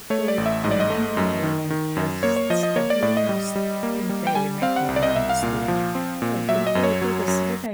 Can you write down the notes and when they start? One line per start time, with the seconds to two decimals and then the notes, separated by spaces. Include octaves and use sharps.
0.10 A3 C#5
0.28 D5
0.38 A1
0.46 E5
0.64 G#2 D#5
0.71 D5
0.80 D#5
0.90 A3
1.17 F#2
1.43 D#3
1.70 D#3
1.96 F#2
2.23 A#3 C#5
2.36 C#5
2.50 F3 D#5
2.63 D#5
2.76 A#3 C#5
2.90 D5
3.02 A2 D5
3.17 D#5
3.29 G3
3.56 G3
3.83 A#3
4.09 G3
4.27 G5
4.35 G3 G#5
4.62 C4 F5
4.76 F#5
4.88 C2
4.96 D5
5.03 D#5
5.16 C2 E5
5.29 F5
5.43 A#2
5.68 F3
5.95 C4
6.22 A#2
6.49 F#3 E5
6.67 D#5
6.75 F#2
6.83 C#5
7.02 F#3
7.28 F#2